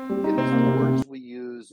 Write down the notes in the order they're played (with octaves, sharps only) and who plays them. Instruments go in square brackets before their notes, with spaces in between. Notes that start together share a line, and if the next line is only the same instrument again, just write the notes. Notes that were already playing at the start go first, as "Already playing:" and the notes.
Already playing: [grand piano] C4
[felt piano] G3
D#4
[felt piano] C3 [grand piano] C4
[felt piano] A#3
C3
C3